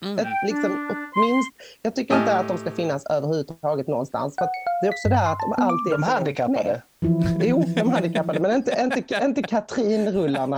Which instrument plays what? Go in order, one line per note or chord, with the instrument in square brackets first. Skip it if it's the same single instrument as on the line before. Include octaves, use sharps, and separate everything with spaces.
[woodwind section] G5
D4
C6
[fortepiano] A2 G4 D#5 G#5 A5 F6
[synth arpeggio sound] F#5
C#7
F5
B6
G2
C6
A5
B3
D6
F6
[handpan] E3 F3 E4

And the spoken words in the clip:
Ett, liksom, åtminst, jag tycker inte att de ska finnas överhuvudtaget någonstans. För att det är också där att de alltid är De handikappade? ner. Jo, de handikappade, men inte, inte, inte Katrin-rullarna.